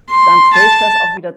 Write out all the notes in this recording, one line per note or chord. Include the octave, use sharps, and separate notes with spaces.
C6
A5